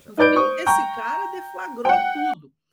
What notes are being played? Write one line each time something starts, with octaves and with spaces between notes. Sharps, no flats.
D#4 B4 D5 G6 D7
C5 C#6 D#6
G5 A#5 C#6 G6
F#5 G5